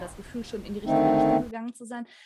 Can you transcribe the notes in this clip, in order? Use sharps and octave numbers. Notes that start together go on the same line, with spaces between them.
D3 D#3 A3 C4 D#4